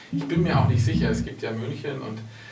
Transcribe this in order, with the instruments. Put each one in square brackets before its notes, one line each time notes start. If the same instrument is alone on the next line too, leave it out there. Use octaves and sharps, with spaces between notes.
[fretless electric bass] E3 C#4 D4
F1 E3
G2 A#2 C#3 A#3
C2 F3 A#3 B3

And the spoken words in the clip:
Ich bin mir auch nicht sicher, es gibt ja München und